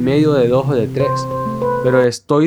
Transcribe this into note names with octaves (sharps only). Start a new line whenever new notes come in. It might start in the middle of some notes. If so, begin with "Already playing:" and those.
Already playing: E3
C3
C3
C3 C5
C5
A3
B4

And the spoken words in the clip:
medio de dos o de tres, pero estoy